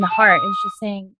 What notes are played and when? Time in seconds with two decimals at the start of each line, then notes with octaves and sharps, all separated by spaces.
0.01 D#6
0.10 A5
0.19 G#5
0.28 D#6